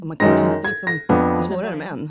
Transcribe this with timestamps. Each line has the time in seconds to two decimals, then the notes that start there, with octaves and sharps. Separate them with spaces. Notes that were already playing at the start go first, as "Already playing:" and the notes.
0.20 F#2 D#3 G#3 D#4 A#6
0.65 G#6
0.87 A#6
1.09 F2 F3 B3 D4